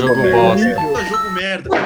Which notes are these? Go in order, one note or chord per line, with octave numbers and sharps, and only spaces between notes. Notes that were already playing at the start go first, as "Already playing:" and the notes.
G#6
F#4
F5
A6
A5
A#6
E6